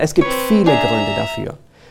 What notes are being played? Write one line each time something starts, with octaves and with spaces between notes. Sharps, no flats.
C4 B4 C#5
D4 G#4 E5 A#5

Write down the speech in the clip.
Es gibt viele Gründe dafür.